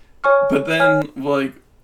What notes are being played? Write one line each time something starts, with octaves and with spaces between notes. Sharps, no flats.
C#5 G#5 C#6 F6
C#5 G#5 F6